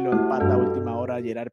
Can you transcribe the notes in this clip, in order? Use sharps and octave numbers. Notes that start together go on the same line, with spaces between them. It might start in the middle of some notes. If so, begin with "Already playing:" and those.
Already playing: F#4
A3 E4 G4
G2 F#4 A4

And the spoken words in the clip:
lo empata a última hora Gerard